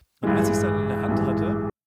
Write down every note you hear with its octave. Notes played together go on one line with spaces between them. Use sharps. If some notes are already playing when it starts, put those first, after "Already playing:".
A1 G2 E3 G#3
A1 G2 E3 G#3